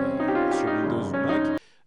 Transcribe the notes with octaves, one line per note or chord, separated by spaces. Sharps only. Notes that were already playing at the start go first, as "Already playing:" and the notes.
Already playing: C2 C3 G3 C4 C#4
D#4
G4
F4
G4
D#4
G1 F2 C#3 G3
C#4
D#4